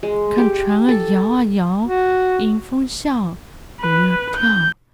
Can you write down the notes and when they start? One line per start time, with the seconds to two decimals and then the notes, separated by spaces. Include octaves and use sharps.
0.03 G#3
0.38 G4
0.88 A4
1.86 F#4
3.81 B4
4.38 G6